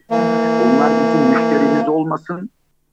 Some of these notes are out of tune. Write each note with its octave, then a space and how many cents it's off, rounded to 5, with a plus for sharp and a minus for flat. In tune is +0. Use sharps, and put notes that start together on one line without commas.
E3 +0 A#3 -25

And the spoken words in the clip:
Hı hı. Onlar bizim müşterimiz olmasın,